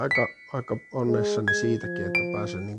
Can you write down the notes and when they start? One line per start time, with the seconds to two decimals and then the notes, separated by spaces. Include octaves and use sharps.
0.11 B6 C#7
1.07 G#3
1.48 G#3 G#6
1.81 F3
2.15 D7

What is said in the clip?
aika, aika onnessani siitäkin, että pääsen niin